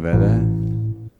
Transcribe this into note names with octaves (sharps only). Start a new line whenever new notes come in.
A1 A2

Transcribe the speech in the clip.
¿verdad?